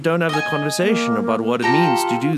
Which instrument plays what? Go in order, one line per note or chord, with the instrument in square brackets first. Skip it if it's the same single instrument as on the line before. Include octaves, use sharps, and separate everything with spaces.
[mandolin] D#5 G#5
[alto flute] A#3
[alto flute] F4 [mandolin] G4 A4 A#5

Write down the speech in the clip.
don't have the conversation about what it means to do